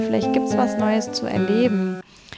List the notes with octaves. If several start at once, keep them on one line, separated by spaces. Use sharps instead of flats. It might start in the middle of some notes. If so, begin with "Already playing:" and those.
Already playing: A3
C4
G#3
B3
D4
F#3
F#3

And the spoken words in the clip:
Vielleicht gibt es was Neues zu erleben.